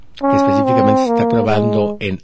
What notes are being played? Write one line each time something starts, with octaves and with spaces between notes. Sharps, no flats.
C#4
C4
A#3
G#3